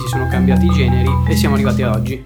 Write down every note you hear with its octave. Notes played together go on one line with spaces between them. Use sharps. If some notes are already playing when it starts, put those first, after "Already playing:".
Already playing: B2 C6 D6
E2
F#3
E2
B2
E2
B2 B5 C#6
G#3
G#3
B2
B2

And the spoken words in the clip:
si sono cambiati i generi e siamo arrivati ad oggi.